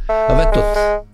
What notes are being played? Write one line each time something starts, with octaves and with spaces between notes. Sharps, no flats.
A3
G#3
G#3